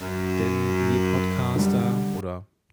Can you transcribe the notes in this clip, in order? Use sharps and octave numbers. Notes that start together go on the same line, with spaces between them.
F#2
D3 G3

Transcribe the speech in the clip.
Denn wir Podcaster oder